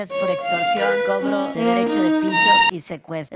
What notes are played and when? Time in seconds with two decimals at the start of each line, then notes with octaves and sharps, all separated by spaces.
0.11 C#5
0.42 F5
0.80 B4
1.20 C#4
1.58 A#3
1.90 D#4
2.32 A#5